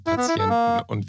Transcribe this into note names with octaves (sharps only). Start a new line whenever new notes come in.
E4
B3
E4
A4
A#3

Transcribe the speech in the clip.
Patienten und